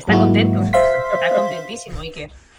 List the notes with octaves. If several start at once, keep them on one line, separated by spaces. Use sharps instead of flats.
G#2 F#3 G#3 A#3 E4 F#4
C5 E5 F5 C6 B6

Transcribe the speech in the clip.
Está contento. Está contentísimo, Iker.